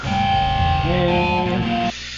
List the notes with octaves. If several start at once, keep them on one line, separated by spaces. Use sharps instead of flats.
F1 A2 C#3 G3 G5
D1 A#1 F#2
D2 G#2 F#5 A5
A#2
G2 F#3 A#3 F4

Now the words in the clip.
うん、へー。